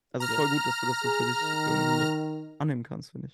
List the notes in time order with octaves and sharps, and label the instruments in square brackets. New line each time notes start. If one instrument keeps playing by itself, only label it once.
[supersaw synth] A#5 F6
[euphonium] G#4
D#3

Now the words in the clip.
Also voll ja. gut, dass du das so für dich irgendwie ja. Annehmen kannst, finde ich.